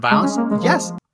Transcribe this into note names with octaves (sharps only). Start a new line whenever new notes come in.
G#3
C#4
A#3
G#3
F3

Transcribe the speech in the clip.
violence, yes,